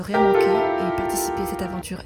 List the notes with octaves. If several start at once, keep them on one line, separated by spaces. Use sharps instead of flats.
G4 A#4
F4 A4
E4